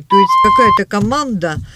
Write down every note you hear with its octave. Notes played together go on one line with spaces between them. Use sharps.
B5
C6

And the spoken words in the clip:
То есть какая-то команда